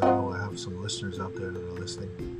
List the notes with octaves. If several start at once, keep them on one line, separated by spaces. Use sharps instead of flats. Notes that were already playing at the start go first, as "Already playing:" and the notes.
C4 F4 A#4 D#5 F#5